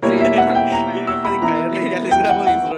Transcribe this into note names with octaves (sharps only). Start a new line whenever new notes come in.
B2 G3 A#3 E4 C#5
E5
F#5
G5
A#5
E6
B5
E3 B3 E4 A#5
G5
F#5
F#5